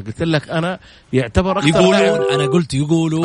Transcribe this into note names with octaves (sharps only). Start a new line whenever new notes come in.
G#5
E5
B4
G4
D6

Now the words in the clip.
قلت لك أنا يعتبر أكثر يقولون لاعب أنا قلت يقولون.